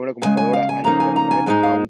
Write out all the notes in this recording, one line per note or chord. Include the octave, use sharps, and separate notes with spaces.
D#2 C#3 G#3 G#5
G#5
F5
G#5
F2 C#3 A#3 D#4 A#5
G#5
A#5
G#5
G#2 G#3 D#4 G#5
F5